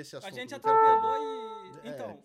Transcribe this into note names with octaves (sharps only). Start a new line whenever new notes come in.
A4